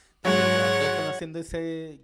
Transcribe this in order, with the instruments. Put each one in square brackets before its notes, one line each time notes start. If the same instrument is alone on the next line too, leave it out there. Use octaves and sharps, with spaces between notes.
[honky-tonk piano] G#2 F#3 [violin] C#5 F#5